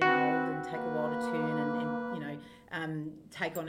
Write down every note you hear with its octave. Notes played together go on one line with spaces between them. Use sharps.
C4 F#4 B4
A#3 B4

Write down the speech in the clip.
and old and take a while to turn and, and you know, um, take on